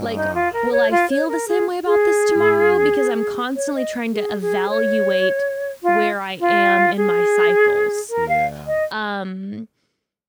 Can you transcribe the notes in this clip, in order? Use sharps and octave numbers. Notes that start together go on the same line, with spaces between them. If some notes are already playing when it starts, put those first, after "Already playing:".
D#4
F4
A#4
C#5
F4
C#5
A#4
G#4
G#4
C#5
D#5
G#4
G#4
C#5
F4
F4
G#4
A#4
F5
D#5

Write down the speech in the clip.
Like, will I feel the same way about this tomorrow? Because I'm constantly trying to evaluate where I am in my cycles. Yeah. Um,